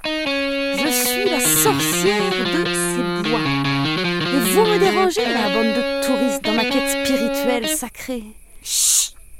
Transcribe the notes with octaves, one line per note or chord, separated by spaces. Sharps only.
D#4
C#4
C#4
B3
B3
B3
D#3
D#3
C#3
D#3
F3
G#3
F#3
F#3
F3
F3
D#3
C#3
C#3
D#3
F#3
F3
D#3
F3
F#3
F3
G#3
B3
A#3
B3
C#4
D#4
B3
C#4
D#4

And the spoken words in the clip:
Je suis la sorcière de ces bois. Et vous me dérangez, la bande de touristes, dans ma quête spirituelle sacrée. Chut